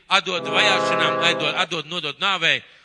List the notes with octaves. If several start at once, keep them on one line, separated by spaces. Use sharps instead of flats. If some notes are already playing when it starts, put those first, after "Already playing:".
C3 E3 G#3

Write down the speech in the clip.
atdod vajāšanām, atdod, atdod nodod nāvei